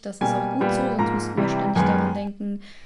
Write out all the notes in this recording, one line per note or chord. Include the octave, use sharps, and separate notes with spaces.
B2 G3 A#3 G#5
A#2 G3 B3
G#2 F3 A#3 A#5
C3 E3 G3
F#2 D#3 G#3 B3 G#5